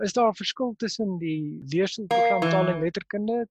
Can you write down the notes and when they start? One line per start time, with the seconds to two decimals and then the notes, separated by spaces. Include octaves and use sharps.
2.11 A#3
2.42 E3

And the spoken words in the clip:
Is daar 'n verskil tussen die leerstoelprogram taal en letterkunde